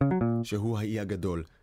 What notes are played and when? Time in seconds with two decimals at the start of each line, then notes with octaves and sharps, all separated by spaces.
0.01 C#3
0.11 F#3
0.21 A#2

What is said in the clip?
שהוא האי הגדול